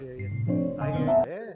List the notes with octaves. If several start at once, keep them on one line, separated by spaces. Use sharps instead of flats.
G2 C7
A2 C3
F3 A3 C4 D4 C5 C#5
G#1 C#3 D#5 G#5 C6 D#6
F#2 B2 D3 B3 C4 D4
E5 F#5 A5 A#5